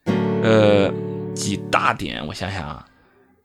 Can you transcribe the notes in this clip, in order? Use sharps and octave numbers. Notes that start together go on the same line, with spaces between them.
A2 D3 F#3 A3 A#3 C#4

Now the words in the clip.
呃，几大点，我想想啊，